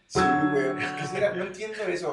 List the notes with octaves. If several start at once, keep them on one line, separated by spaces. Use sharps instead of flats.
D3 F#3 E6 G#6